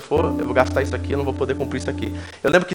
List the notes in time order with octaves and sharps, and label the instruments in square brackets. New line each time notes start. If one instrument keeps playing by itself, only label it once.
[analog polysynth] F2 D4